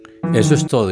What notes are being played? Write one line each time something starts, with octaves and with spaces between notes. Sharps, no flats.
E3 F3
D3 D#3